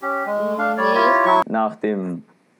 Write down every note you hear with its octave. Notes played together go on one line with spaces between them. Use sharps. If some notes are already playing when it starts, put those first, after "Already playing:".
C#4 G4
G#3
D4 F5
G3 C#5 D5
E4 F4 G4 C#5
F#3 E4 C#6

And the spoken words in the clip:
mm, nee. Nach dem.